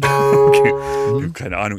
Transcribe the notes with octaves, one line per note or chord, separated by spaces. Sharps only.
C#3 G#4